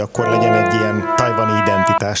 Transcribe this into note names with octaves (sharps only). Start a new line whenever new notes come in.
A2 E3 F4
E4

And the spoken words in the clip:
akkor legyen egy ilyen tajvani identitás.